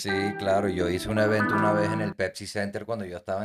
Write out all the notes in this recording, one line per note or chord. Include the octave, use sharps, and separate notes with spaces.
D3 G4
E3
B2
G2
E2
G2
E2 E4
A2
E4
G2 D4
A2
D4
D3
E3 B3
E3 G3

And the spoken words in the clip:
Sí, claro, yo hice un evento una vez en el Pepsi Center cuando yo estaba